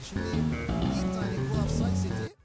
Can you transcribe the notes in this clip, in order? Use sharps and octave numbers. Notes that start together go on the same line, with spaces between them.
F2
D#2
A#2
A1
C2
F#3
A2
C3
D#2
D#1
F#2
A2